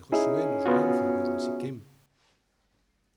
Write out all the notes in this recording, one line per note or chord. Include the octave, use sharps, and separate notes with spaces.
C#4 D#4 E4 G#4
B3 F4 F#4